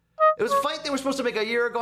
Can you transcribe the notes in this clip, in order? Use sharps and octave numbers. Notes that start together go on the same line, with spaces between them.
D#5
C#5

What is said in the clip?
it was a fight they were supposed to make a year ago.